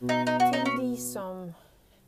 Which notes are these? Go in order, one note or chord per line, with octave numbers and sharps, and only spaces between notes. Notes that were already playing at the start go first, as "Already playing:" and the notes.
Already playing: B2 B3 F#4 B4
D#4
D#4
F#4
D#4
C#4